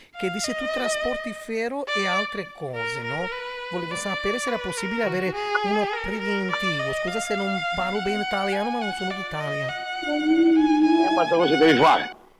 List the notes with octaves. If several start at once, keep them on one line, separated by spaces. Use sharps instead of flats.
F5
D#5
D5
A#4
A#4
B4
D5
B4
A#4
F#4
G#4
A#4
A#4
D5
D#5
F5
F#5
G#5
F#5
D5
D#5
F#5
G#5
G#5
F#5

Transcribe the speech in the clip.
che disse tu trasporti ferro e altre cose, no? Volevo sapere se era possibile avere uno preventivo. Scusa se non parlo bene italiano, ma non sono d'Italia. E ma cosa devi fare?